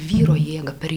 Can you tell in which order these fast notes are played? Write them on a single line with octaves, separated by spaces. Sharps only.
A3 F3 D3 D#3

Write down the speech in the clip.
vyro jėgą, per